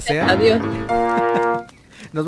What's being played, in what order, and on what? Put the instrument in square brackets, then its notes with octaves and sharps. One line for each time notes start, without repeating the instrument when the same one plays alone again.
[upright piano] C#2 F#2 A2
D#1 A2
[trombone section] A#2 A#3 [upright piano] F5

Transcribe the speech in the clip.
sea. Adiós. Nos